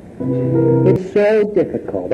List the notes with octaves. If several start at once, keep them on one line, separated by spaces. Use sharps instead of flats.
C3 B4
E3
A#4
C3